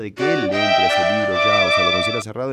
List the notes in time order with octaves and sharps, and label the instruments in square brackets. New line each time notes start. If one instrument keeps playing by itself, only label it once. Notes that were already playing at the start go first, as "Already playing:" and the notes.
[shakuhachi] F#4 [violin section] D5
[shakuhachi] D#5 [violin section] E5 G5
[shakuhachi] D5
[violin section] E5 D6